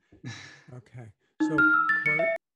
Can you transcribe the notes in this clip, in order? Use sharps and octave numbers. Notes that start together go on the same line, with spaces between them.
D#4
F6
E6
A6
C#7
E5